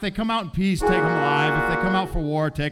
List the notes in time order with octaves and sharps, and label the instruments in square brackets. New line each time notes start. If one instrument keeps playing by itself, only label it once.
[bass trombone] A#2 [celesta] E4 G#4 G#5 [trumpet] F#4